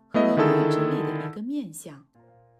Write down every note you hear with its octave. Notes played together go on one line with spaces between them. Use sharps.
A3 B3 E4 D#5 E5
D3 D#3 E4 G#4 A4 E6